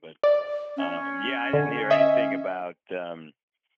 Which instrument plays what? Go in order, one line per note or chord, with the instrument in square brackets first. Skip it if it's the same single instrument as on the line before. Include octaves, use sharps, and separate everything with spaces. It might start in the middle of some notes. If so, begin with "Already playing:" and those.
[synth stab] D5
[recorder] C#4
[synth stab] D3
D#5 E5